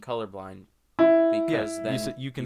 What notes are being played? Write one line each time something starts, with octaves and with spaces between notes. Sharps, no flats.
E4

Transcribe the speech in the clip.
colorblind because yes, then you, you can